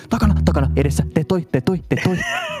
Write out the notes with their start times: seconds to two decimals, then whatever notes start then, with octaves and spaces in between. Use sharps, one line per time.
0.23 D#2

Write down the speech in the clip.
Takana, takana, edessä, te toi, te toi, te toi.